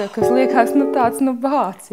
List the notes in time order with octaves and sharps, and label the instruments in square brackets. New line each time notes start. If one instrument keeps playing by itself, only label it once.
[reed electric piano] F#4 G#4 [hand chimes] D5
[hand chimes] C#4
A4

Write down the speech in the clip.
kas liekas nu, tāds nu, bāts.